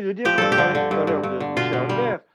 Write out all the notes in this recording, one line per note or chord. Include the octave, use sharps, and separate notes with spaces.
F3 G4
G2 A4
G4
D3
D3
G2
G2
G2
D3
B2 F4
B2
G3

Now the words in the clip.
de dire, quand je parlais tout à l'heure de, Michel Albert,